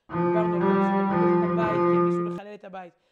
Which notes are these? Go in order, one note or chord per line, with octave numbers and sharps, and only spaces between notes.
F3
G3
F3
F3